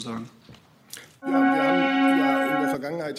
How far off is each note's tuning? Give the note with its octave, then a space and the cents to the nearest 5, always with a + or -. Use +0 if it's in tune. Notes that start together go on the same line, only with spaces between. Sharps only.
C#4 -35 F#5 +0